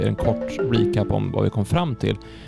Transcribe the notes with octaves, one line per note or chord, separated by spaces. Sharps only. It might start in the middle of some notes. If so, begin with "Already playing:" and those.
C5
A#3 D5
C5
D4
G4
G3 F4
D4